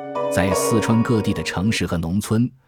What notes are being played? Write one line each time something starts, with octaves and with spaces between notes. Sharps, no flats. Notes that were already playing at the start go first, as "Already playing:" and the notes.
Already playing: C#3 D5 F#5
C#3 B4 D5
B4
C#3 A#4 C#5
A#3
A#3
C#3